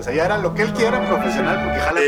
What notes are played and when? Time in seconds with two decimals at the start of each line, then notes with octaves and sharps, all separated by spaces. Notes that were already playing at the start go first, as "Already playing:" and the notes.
Already playing: G#1
0.10 E3
0.32 G#1
0.53 G#3
0.74 F#3 B4 D5
0.96 A3 D5 F#5
1.18 A3 E5 G#5
1.39 C#3 D5 F#5
1.60 D2